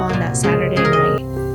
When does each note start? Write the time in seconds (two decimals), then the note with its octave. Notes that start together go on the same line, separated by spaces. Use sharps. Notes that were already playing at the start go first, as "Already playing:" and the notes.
Already playing: D#4 F#4
0.09 A#2 A#3
0.43 C#3 G#3
0.76 C#3 G#3 G#4
0.85 A#4
0.93 D#5